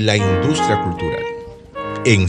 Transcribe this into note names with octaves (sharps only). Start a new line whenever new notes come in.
F2 D#3 A#3
G#4
A#4
G#2 D#3 C#5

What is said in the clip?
la industria cultural en